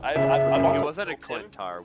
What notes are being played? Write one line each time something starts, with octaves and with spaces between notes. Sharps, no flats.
C#3 E5
F#2